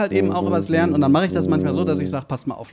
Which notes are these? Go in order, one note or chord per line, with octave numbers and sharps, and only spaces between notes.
G2
G2
F#2
F#2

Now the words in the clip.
halt eben auch über das Lernen und dann mache ich das manchmal so, dass ich sage, passt mal auf,